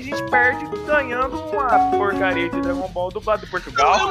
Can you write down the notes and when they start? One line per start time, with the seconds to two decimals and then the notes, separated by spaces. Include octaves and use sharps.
0.12 E4 C#5
0.32 A#4 G#5
0.53 D#4
0.72 G#4
0.93 D#4
1.12 B4
1.32 D#4
1.52 G#4
1.72 C#4 F#5
1.92 F#4
2.13 C#4
2.33 B4
2.53 C#4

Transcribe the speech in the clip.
gente perde ganhando uma porcaria de Dragon Ball dublado em Não, Portugal.